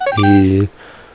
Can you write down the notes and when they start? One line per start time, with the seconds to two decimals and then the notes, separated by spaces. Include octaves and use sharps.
0.01 F#5
0.06 C#5
0.12 G5
0.18 D6
0.23 G5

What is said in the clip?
E